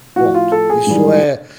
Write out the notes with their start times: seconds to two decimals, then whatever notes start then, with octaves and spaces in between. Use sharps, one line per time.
0.16 A2 F3 F#4
0.34 F4
0.52 A4
0.70 G#4
0.87 G#2 E3 G3